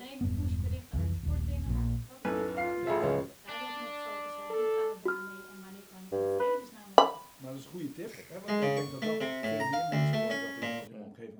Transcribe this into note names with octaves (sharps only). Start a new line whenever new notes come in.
E1 G2 B3
C2 F2 E3
D#1 A#1 D#2
A#1 A#2
B1 F#2 A2 A4 B4 G#5
F4 F5 C7
A1 G#4 A4 E5
C#2 F3 F#3 C#4
D4
A4
F#4 F6
G2
B4
B5
G#3
C#3
C#6
A3
C3
A2
A#5
F5
D2
A3
C#4
A#2